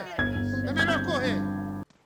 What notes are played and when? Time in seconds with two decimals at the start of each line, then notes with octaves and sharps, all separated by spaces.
0.18 G1 G#6
0.35 G1
0.53 C4
0.71 G2
0.79 G#6
0.88 C4 G6
1.06 F3
1.24 G2